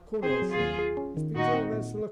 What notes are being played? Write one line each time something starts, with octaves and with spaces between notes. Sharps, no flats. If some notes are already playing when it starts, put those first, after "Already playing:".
C4 G#4 C5
F#3
F4 G#4
D#2
G#4
C#4
D#3
A#2 D#4 F#4
C4
A#2